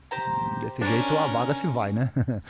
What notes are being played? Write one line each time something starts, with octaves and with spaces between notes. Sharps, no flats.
G4 C5 A#5
C#4 D4 A#4